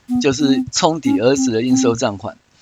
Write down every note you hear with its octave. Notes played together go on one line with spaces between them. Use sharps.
B3
C4
C#4
C4
C4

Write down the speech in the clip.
就是冲抵儿子的应收账款。